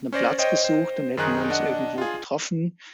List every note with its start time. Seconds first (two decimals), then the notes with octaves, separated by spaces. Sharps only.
0.13 C#4 C5 D5 A#6
0.39 C5 C#5 D#5 G5
0.64 C5
1.17 F#2 D#3 D#4 G#4 F#6
1.50 D4 D#5 F#5
1.98 F4 G#4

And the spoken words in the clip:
einem Platz gesucht und hätten uns irgendwo getroffen